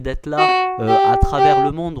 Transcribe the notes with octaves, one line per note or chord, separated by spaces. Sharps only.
F#4
G4
G4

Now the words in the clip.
dettes-là euh, à travers le monde.